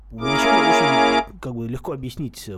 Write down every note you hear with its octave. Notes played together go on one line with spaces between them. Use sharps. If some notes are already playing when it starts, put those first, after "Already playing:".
A#3 C#4 E4 G#4 A#4 D6